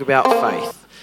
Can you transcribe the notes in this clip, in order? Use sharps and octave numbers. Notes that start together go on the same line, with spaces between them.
C4
A#3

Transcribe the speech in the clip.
about faith.